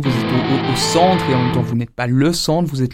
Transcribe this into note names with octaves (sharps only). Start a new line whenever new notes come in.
A2 E3 A3 C4
B3
D#4
F#4
G4
G2 E3 A4